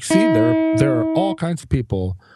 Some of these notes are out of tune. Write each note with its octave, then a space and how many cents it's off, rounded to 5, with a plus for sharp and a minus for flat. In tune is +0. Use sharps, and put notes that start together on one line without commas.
E4 -45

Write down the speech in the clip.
see there there are all kinds of people